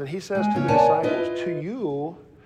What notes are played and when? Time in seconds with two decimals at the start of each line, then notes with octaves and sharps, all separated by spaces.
0.35 G#3
0.55 C#3 C#4
0.68 A#4 C#5 D5 F#5 G#5 A5
1.03 E4 F4 B4 D#5